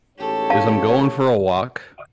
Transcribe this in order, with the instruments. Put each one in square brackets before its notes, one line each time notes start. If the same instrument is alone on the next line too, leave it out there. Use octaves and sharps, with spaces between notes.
[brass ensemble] A1 G#2 C#5 [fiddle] G4 A4
[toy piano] F5 A5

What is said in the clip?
is I'm going for a walk